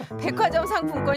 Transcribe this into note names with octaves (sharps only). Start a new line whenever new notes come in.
A2
B2
E3
C#2
C#6
D#3
G1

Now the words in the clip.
백화점 상품권